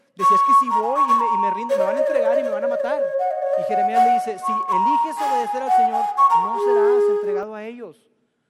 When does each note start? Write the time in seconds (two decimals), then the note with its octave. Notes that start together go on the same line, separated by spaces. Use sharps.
0.20 C#6
0.70 A#5
0.82 G#5
0.95 C#6
1.08 C#6
1.20 A#5
1.69 C#5
1.79 D#5
1.88 C#5
1.97 D#5
2.06 C#5
2.16 D#5
2.25 C#5
2.34 D#5
2.43 C#5
2.53 D#5
2.62 C#5
2.71 D#5
2.80 C#5
2.90 D#5
2.99 C#5
3.19 F#5
3.30 D#5
3.42 C#5
3.53 D#5
3.68 F#5
3.94 F#5
4.43 C#6
4.68 C#6
4.72 A#5
5.18 G#5
5.67 F#5
5.92 G#5
6.17 C#6
6.30 A#5
6.54 G#4